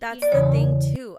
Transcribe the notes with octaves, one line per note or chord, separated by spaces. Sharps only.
D5
E2 C#3 E3 C#5